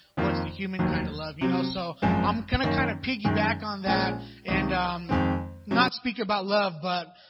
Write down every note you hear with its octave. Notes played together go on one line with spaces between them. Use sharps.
F2 D#3 A#3 F4
F1 D#2 D#3 F#3
C3 F#3 C4
G#1 F#2 F3 G#3 C4
F#2 D#3 A#3 C#4
F#2 D#3 G#3
A#1 A#2 G#3 C#4
C#2 C3 D#3
F2 D#3 G#3 C4
C3 F#3 C#4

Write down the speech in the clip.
what's the human kind of love, you know? So I'm going to kind of piggyback on that and, um, not speak about love, but